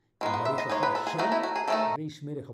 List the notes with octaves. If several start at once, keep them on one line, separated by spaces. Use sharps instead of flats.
D#3 G#3 B3
F#5
E5
D#5
G#3 D#4 C#5
B4
A4
G#4
D#3 A3 D#4 F#4
E4
F#4
G#4
D#3 A3 D#4 A4